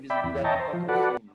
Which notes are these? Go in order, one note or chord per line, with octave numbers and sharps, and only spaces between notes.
D5 E5 G5 B5
E2
C#5 D#5 E5 G5 A5 A#5
C5
F3
F#4 A4 B4 D5 F#5